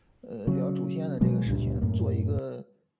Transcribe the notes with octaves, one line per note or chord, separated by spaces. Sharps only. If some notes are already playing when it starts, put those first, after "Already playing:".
C#3 F#3
B2 F#3 G#3 A#3
C#2 G2 A#2
F#2 A2 A#3